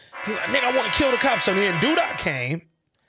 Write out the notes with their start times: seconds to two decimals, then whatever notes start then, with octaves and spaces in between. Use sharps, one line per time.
0.14 B3 C4 D4 E4 F4 C#5